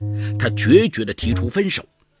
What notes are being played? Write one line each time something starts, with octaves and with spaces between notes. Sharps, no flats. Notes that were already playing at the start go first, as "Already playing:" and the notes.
Already playing: G#2
E2
F#2